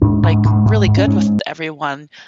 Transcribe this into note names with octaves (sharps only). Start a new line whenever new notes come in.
G#2 D4
G#2
G#2
G#2
G#2
C#4
G#2